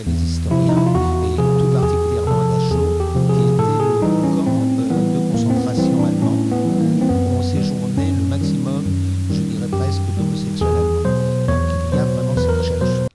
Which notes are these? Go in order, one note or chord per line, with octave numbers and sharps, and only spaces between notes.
E2
C3 F3 E4
D#4
E4
F4
E2 F#4
C3 F3 G#4
G4
E2 G#4
C3 F3 A4
E2 G#4
G4
C3 F3
G#4
A2 A4
G#4
E3 G3 D#4
C#4
A2 C4
E3 G3 B3
A2 A#3
C4
B3
E3 G3 C4
D4
A2 C#4
B3
E3 G3
A#3
C4
F#2 B3
D#3 G3
F#2 C#4
D#3 G3
F#2
D#3 G3
F#2 G4
D#3 G3
E2 G#4
B2 F#3 C5
E2 C#5
B2 F#3 C5
E2 B4
A#4
B4
B2 F#3 C5